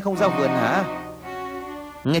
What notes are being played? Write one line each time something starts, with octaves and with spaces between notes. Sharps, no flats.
C3 F3 D4 D#4 F#4 D#5
C#4 F#4
D4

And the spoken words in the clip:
không ra vườn hả? Nghe